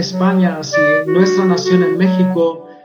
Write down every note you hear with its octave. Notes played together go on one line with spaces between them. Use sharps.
F#3
D5
F#4
F#4
F#3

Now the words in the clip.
España si nuestra nación en México